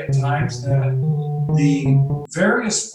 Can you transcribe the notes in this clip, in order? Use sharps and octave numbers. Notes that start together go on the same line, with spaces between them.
C#3
C3
B2
C#3
C3
D#3
D3
D#3
C#3
D3